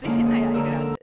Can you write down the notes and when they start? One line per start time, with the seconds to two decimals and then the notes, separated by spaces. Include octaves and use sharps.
0.04 D3 F3 G#3 A#3 C#4
0.25 G#4
0.54 D3 A#4 A#5 E6